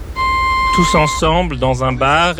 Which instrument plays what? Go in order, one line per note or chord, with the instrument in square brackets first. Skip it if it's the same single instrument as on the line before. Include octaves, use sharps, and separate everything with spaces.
[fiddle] C6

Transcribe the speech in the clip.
tous ensemble dans un bar?